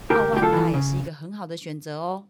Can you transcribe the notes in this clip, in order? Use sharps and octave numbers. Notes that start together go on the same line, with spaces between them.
D2 G4 A#4
D2 G4
F4 A4
E3
C#3